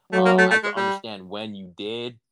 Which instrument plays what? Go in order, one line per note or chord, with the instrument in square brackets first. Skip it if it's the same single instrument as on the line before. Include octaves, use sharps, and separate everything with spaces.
[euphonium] F#3 [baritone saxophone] A3
[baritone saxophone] A#3
A3
A3
G#3
G3